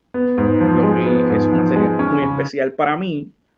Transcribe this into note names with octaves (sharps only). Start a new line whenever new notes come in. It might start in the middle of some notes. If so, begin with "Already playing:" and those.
B3
G#2
F3
G#3
B3
G#2
F3
G#3
C#4
C#3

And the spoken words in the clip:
Loki es una serie muy especial para mí